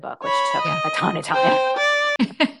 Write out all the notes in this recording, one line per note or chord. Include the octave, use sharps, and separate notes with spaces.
C#5 B5
D#5
C5 G5
D5